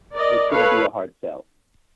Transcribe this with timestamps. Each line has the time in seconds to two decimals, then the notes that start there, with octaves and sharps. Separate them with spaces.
0.13 A#4 D5 D#5
0.50 A4 B4 C#5 F5